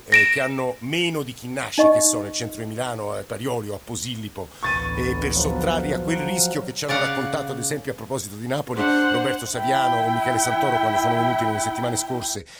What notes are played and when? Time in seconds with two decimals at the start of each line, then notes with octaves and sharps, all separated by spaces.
0.12 A#6 D7 E7
1.78 D#4 D#5 C#6
4.63 A1 D2 B3 C#6 A6 D#7
5.37 F3 F#3
6.88 C#3 D5 F5 F#5
8.75 D4 C5 F#5
9.54 E4 G5